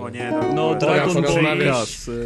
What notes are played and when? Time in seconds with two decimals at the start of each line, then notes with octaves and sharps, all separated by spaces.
0.20 F#4
0.31 D#4
0.41 F#4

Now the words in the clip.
O nie, drogo No, Boże. Dragon Pora Ball porozmawiać.